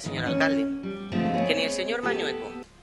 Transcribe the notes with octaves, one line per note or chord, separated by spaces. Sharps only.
D#2 G#2 D#3 E3
C#4
G3
D3 F3 G#3 A3 B3 C4
B3 C4 G#4 C#5
B3 G4 A4